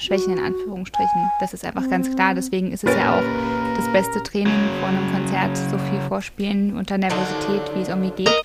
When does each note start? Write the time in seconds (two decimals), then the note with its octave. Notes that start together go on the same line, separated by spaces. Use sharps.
0.08 F#4
0.94 G#5
1.76 C4
2.86 A#2 A#3 C#4 G4 A#4 B4 C#5 A6
4.46 C#3 F#3
7.09 D#2 D3 F3 F#3 D4 D#4
8.26 B3 A#4 D#5 A#5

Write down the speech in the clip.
Schwächen in Anführungsstrichen. Das ist einfach ganz klar. Deswegen ist es ja auch das beste Training vor einem Konzert, so viel vorspielen unter Nervosität, wie es irgendwie geht,